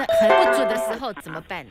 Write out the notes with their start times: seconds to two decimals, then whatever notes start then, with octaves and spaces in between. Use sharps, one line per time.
0.09 E5
0.29 G4 C5 F#5 A5 C6